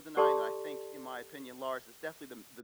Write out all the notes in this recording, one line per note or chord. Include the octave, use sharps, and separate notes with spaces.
G4 A4 D5 A5 C6